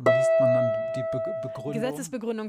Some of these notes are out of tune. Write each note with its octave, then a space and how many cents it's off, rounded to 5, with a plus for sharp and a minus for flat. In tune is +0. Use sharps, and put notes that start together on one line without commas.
E5 -15